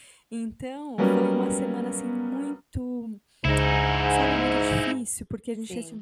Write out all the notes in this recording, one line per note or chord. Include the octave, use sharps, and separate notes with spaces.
F#3 G3 A#3 B3 C#4
C#2 G#2 D#4 E4